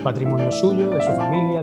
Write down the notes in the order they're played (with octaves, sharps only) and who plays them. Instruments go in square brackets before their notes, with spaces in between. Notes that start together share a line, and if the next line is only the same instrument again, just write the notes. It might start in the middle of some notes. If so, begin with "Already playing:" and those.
Already playing: [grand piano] A2 G3 D4
E3 A3 E4 E5
D5
E5
A2 G3 B3 D4
D5
E5
F3 C4 E4 F5
A5
B5